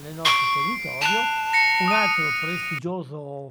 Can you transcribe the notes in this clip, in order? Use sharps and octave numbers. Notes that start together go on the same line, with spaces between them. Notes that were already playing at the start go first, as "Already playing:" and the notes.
C#6 C7 D7
A5 F#6 F7
A#6 C#7
D#6 D#7